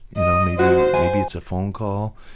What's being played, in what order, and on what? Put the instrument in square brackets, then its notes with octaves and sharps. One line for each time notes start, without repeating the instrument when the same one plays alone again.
[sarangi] D#5
[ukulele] F#4 [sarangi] C5
[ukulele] G#5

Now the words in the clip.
You know, maybe maybe it's a phone call